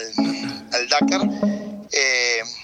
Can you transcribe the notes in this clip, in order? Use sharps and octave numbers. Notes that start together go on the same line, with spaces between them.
A3 C#4
A3 C#4
G#3 B3
G#3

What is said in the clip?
al Dakar, eh,